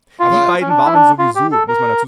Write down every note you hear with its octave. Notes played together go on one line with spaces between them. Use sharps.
F4
C#4
D4
E4
D4
F4
G4
A4
A#4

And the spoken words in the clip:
Aber- die beiden waren sowieso, muss man dazu